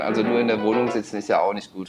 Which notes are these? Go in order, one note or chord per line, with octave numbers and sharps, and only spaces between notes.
F#3 G#3 A3 B3
G3 G#3 B3 C#4 D4 F#4
B4 F#5
F#4 A4 B4 C5 E5 G5
E4 F4 B4 C#5 E5 F5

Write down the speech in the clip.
Also nur in der Wohnung sitzen ist ja auch nicht gut.